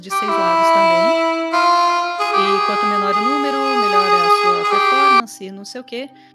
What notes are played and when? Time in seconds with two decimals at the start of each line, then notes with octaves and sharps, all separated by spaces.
0.11 G4
0.28 E4
1.53 F4
2.19 G#4
2.33 G4
2.46 G#4
3.13 G#4
4.64 G#4
4.71 G4